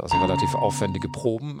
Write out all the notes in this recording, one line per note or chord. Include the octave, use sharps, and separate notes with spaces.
C#3 B3 A#5